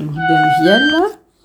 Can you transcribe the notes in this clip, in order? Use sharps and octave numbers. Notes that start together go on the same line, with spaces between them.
F#5
G6